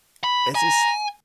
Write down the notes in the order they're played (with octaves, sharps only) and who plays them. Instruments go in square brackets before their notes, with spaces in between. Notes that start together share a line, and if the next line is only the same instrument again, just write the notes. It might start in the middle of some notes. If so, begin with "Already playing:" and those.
[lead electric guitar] B5
[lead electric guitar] G#5 [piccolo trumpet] A#5